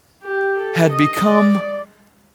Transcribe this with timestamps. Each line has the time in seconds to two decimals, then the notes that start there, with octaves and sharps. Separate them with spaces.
0.23 G4
0.57 A4
0.91 D#5
1.26 D5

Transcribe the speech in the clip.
had become